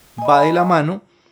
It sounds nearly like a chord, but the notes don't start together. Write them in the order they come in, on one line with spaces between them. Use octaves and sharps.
G#5 D#5 B5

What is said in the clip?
va de la mano